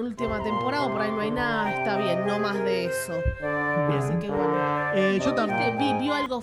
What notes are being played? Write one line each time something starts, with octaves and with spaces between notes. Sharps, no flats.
C3 C6
A#5
A#2 C6
C3 C6
D6
C6
D3
A#5
C6
A#5
C3 G5
D#5
G#4
A#4
C5
C5
D3 D5
G#4
D3 A#4
C5
D5
D5
C3 D#5
A#2 G5
G#2 G#5
C6